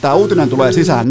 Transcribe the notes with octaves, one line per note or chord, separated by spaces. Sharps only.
A#2 F4 G4
A#2 E4 F#4
F#3
F#4 G#4
F#3